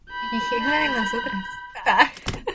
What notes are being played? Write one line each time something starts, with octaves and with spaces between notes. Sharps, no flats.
B5 G6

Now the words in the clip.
Y dije, es una de nosotras. Ah,